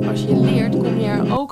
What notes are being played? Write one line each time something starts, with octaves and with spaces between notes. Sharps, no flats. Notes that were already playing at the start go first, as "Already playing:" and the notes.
Already playing: C3 D#3 G#3 C4 F4
C#2 C3 F#3 C4
C2 C3 F3 C4
C3 F3 G#3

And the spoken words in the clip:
als je leert, kom je er ook